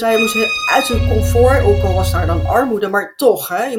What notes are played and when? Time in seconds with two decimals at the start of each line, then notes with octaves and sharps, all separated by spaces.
0.11 D#6
0.93 G#1 F2 B3 C#5